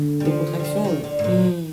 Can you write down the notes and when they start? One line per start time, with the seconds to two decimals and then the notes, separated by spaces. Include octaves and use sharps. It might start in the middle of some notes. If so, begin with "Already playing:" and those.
Already playing: D3
0.20 G3
0.25 F3
0.60 G3
0.64 F3
0.84 D#3
1.04 D3
1.19 G#2
1.24 A#2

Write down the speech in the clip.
les contractions euh, Hmm.